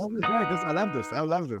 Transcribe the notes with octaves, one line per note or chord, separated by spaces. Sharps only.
D#4 B4 F#5 D#6